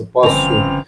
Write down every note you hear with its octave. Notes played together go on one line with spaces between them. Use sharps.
G1 F2 C#3 C4 F7